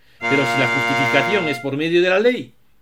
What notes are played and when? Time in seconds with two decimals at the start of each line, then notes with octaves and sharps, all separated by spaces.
0.23 A#2 F5